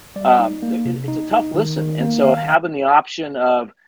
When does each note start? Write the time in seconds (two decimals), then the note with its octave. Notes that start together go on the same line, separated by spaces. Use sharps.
0.16 G3 D5
0.39 D#4
0.63 A#3
0.85 C3
1.08 D#4
1.32 D#4
1.54 D#3
1.77 D#3
2.01 A#3
2.23 D#3 F5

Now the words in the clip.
um, it, it's a tough listen. And so having the option of